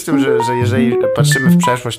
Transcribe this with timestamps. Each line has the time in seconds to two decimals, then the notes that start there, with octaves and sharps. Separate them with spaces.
0.12 C#4
0.27 A4
0.40 A#5
0.61 G#2
0.77 A#3
0.92 F#4
1.03 C5
1.19 D3
1.32 A6
1.46 F3
1.63 B5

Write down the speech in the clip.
w tym, że, że jeżeli patrzymy w przeszłość,